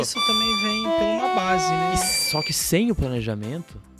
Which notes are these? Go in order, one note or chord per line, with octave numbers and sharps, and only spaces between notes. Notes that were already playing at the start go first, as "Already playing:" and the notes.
D6
E4
F#4
D7